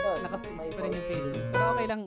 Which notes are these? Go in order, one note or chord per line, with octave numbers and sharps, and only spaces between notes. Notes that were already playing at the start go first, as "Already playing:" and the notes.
Already playing: C#5
A#3
G#3
G#3
F3
C#3
A#2
B2 B4